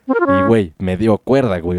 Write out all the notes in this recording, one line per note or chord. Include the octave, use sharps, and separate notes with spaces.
C4
A#4
F4
C#4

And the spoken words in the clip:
Y, güey, me dio cuerda, güey.